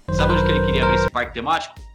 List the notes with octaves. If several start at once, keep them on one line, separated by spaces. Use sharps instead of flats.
G#1 F#2 D#3 F#3 C5
B4
A#4 C5
A#4 C5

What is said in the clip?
Sabe onde que ele queria abrir esse parque temático?